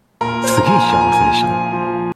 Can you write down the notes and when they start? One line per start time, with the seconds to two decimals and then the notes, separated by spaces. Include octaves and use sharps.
0.21 A#2 A#4
0.44 C5
0.52 A#2
0.57 A#5
0.66 G#5
0.82 F3
0.89 G#5
1.01 A#5
1.12 A#2 G#5
1.42 F3
1.72 F3